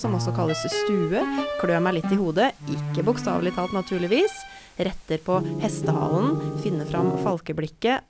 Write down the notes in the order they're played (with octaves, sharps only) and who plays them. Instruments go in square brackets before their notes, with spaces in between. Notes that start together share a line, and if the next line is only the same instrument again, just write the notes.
[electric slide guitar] A#2
E5
G#4
C#4
D5
G3
[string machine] D3
B3
C#6
G5
[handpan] D3 F3 G3 E4 G#4
D3 D#3 C#4 G4 G#4
D3
C3 F3 C#4 F#4 A#4 E5